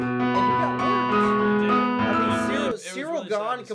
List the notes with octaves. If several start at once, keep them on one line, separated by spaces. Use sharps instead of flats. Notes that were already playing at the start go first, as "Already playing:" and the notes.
Already playing: B2
B3
B5
B2
B3 C#6
G#3 D#6
C#6
G#3
B3 D#6
A2
E6
A2